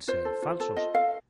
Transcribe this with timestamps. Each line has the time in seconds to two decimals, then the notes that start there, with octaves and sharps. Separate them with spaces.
0.08 F4 C5
0.25 A4
0.42 F4
0.60 A4
0.77 F4 D#5
0.94 A4 F5